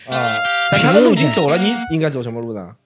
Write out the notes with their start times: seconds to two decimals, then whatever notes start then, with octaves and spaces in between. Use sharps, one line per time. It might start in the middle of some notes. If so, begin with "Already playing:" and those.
0.12 A3 F5
0.45 G4
0.79 D#3 F3
1.17 E5 A#5
1.49 A#3 F#5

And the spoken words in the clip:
啊，但他的路已经走了，你应该走什么路呢？